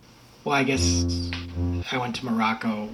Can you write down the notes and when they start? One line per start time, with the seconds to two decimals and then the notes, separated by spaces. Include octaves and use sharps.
0.74 F2
1.53 F2